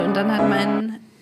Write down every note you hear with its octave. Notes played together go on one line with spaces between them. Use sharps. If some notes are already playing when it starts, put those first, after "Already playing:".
Already playing: C#2 C#3 G#3 B3 D5
C#2 C#3 G#3 B3 E5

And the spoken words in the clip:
Und dann hat mein